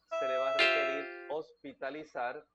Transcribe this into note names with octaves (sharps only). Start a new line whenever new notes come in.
E5
F4 G4 C5